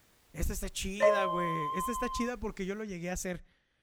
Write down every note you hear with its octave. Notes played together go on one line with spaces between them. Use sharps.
C#5 D#5 C6